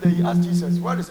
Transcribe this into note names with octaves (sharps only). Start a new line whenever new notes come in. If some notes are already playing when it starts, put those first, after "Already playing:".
F3